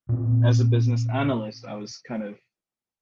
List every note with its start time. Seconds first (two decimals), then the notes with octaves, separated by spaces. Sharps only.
0.09 A#2 C4